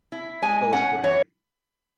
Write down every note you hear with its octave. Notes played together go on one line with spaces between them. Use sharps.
E4
G#3 G#5
C#4 F#5
E3 C#5